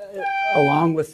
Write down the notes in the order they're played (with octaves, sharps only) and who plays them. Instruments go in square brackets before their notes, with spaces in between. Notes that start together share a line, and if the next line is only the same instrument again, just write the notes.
[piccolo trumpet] G5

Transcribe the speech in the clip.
along with